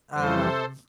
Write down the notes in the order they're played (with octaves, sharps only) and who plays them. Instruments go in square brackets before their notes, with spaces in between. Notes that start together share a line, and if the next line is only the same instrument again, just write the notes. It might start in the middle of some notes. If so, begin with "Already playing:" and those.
[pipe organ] F2 E3 G3 A4 C5